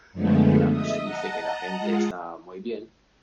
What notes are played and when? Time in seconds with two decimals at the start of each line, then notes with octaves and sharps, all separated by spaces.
0.13 F#2 D3 F3 G#3 A3 B3
0.69 D#5 E5 D#6
1.03 D#5 F#5 A5 A#5
1.78 G#3 F4 F#5